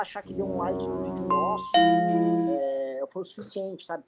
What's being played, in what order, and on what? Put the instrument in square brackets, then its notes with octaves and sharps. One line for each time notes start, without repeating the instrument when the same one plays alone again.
[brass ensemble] C2 F#2
[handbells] C6
[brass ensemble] F3 G#3 [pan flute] E4 [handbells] F5
[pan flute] E4